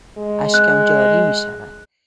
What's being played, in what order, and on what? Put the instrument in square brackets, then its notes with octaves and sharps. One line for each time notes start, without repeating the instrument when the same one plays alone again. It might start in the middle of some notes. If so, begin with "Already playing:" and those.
[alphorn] G#3
[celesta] F#6